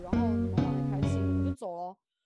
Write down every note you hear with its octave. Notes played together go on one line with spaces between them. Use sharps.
F#2 A#3
C#3 B3
F#2 C#4